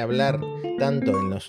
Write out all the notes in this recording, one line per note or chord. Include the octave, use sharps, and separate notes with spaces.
A3
D3
A4
F4
A#3
C4
C#6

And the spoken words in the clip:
hablar tanto en los